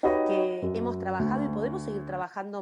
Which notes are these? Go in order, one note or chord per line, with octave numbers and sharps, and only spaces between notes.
D#4 F#4 G4 B4 C#5 D#5
F#2
D2